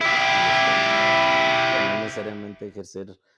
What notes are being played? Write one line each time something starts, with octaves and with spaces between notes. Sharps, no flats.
E4 G4